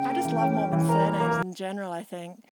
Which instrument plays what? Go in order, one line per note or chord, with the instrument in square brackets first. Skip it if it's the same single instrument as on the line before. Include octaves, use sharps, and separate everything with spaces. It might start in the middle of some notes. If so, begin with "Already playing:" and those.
Already playing: [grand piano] C#3 [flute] G5
[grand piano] A#3
E3
C#4
C#4
E3
[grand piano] A#4 [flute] A#5
[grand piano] A#3
[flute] A#5
[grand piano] A#3